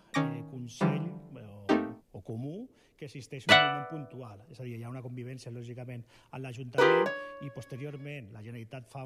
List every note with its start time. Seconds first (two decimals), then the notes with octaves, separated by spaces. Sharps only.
0.14 D#3 C#4 D6 A#6
0.81 D3 E3 F3 G3
1.69 A3 A#3 C4 D#4 G4
3.49 B4 D5 E5 F#5
6.78 F4 G4 G#4 A#4 B4
7.06 C#5